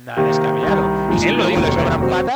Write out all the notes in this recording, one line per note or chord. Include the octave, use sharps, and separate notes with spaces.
C3 D#3 A#3
C2 C3 D#3
A#2 G#3 D#4
F1 D#2 D#3 F#3 C#4
F#3 C4 F#4